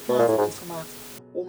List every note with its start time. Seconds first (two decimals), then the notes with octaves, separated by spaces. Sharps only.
0.09 B2
0.19 A#2
0.28 A2
0.38 G#2